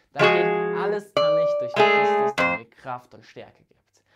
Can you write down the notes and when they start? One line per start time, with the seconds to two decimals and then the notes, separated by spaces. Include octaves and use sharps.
0.19 F3 G#3 F#4 G#4
1.17 D5
1.76 G#3 A3 G#4
2.38 F2 C5